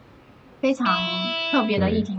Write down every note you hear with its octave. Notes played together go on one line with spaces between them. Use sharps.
E4